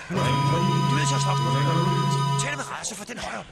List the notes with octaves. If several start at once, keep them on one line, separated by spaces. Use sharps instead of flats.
C#3 B5 D#6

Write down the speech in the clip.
Du er nødt til at slås nu. Tag det med rejse for den højre.